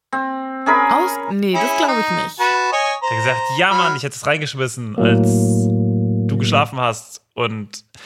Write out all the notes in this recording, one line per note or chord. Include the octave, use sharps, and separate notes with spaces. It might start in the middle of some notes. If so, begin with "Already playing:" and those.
C4
C#4 G#4 A#4 B5
C#4 E4 G#4
D#4
F#4 B4 A5
C#5 D#5 G#5
C5 A#5
F#3 B5 F6
A2 F#3 A#3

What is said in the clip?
Aus. Nee, das glaube ich nicht. Der hat gesagt, ja Mann, ich hätte es reingeschmissen, als du geschlafen hast und